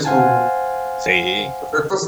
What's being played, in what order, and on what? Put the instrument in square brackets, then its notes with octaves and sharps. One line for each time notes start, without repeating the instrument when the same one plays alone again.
[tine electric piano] C5 F5 F#5 G#5 A5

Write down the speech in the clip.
su Sí. Los efectos